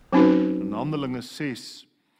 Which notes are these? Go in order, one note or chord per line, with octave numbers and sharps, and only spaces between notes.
F#3 C4 C#4 D#4 F#4 B4